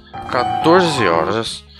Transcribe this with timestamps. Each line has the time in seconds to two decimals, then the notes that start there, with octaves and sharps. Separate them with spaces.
0.14 A#1 G5
0.26 G5
0.30 A2
0.39 F#5
0.46 A#1 G5
0.61 A#1 G#5
0.74 A5
0.78 A#1
0.85 B5
0.94 A#1 C6
1.11 F3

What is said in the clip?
14 horas